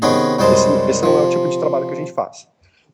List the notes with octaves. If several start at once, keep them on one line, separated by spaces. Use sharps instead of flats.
C3 D#3 B3 C#4 D#4 G#4
C2 F#2 G3 G#3 C5 A5
C3 F3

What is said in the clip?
Uhum. Esse, esse não é o tipo de trabalho que a gente faz.